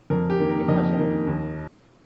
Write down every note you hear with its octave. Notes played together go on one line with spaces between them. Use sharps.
F2 A#4
G4
D#3 A#3
A#4
F2 A#4 D#5
D#3 A#3
D#2